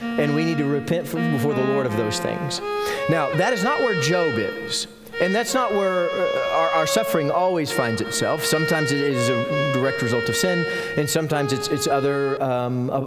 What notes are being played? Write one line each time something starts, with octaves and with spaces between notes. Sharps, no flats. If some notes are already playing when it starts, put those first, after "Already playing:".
Already playing: A#3
A#3
G#3
F3
G#4
C#5
A#4
A#4
C#5
A#4
A#4
A#4
C#5
C#5
A#4
G#4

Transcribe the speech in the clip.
And we need to repent before the Lord of those things. Now, that is not where Job is. And that's not where uh, our, our, suffering always finds itself. Sometimes it is a direct result of sin, and sometimes it's, it's other, um, a,